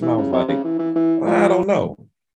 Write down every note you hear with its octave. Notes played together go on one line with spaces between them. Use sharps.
E3
C#3
C3
C#3
E3
E3
E3
F3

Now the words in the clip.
And I was like, I don't know.